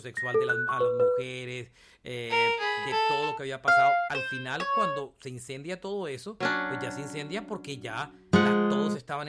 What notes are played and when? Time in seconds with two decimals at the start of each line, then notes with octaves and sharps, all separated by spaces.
0.17 A#6
0.34 A4
0.49 F#6
0.69 C#6
0.80 B4
1.00 B4
2.30 A#4
2.59 G#4 B5
2.90 A4
3.68 F5
4.15 C5
4.60 C#5
6.40 F#3 C#4 D4
8.33 F3 G#3 F#5